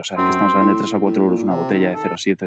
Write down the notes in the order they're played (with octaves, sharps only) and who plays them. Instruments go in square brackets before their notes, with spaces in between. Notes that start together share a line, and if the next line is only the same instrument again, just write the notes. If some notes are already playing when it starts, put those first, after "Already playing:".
[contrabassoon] F#2 [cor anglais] C4
[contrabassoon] A2
A2
A#2
C3
D#3
[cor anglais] A4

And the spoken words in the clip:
O sea, es que estamos hablando de 3 a 4 euros una botella de 0,7